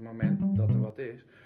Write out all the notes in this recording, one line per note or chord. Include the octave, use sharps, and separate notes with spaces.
D3 F#3 G3
F#3 G3
G#2
B2 G3 B3